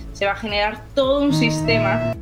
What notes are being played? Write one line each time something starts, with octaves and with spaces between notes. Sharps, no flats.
D#3 D#4
A#2 E5